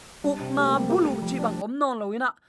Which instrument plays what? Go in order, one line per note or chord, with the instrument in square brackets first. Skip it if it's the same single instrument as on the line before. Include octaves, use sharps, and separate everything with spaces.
[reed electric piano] G3 [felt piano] D4
[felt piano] C3
[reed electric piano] A3 [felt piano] G4
[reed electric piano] A#3
[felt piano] G3
[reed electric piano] C4
[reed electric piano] A#3 [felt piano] G4
[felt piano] G3 [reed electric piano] A3
[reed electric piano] F3 [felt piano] G3
[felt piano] D4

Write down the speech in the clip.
ukna bulu chi bang om non loina